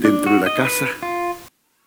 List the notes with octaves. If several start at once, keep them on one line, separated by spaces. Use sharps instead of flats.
D4
F#4
D#5
B4
F4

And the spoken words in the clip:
dentro de la casa,